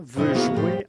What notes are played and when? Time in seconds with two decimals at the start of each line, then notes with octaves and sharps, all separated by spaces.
0.16 B2 C4 D#4 E4 D#5
0.34 E3 A#3 B3 E4 F#4 G#4
0.54 F2 A2 A3 F#4 G4 C5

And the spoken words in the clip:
veut jouer